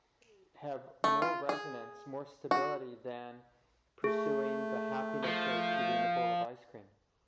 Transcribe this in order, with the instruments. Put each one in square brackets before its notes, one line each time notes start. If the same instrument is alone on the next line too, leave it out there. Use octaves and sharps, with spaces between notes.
[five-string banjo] A3
F4
G#4
F#4
[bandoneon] A3 [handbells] G#4
[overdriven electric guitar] F3